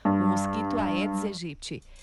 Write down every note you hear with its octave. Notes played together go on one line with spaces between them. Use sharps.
G2